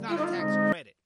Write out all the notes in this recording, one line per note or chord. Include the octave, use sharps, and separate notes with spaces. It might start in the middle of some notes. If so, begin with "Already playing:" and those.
Already playing: D3 G3 A#3
F4
D#4
F4
D3 G#3 C4 D#4